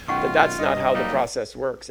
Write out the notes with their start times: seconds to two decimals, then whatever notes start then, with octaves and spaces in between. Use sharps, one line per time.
0.08 B1 D#3 C#4 F4 F#5 C#6
0.59 G2 D#5
0.95 F#3 G3 A#3 D#4